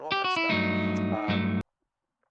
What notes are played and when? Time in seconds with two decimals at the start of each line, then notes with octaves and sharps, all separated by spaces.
0.12 G4
0.24 F#4
0.36 E4
0.49 G2 F#3 A3 D#4
1.28 G2 F#3 A3